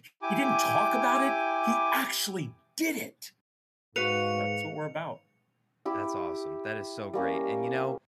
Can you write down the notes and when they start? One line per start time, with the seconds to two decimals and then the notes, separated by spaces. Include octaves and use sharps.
0.22 E4 G4 G#5 D6
3.96 G#2 F#4 B4 F5 C#7 F7
5.85 E4 G4
7.13 G3 A#3 C#4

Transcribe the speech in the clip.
he didn't talk about it, he actually did it. So that's what we're about. That's awesome. That is so great. And you know,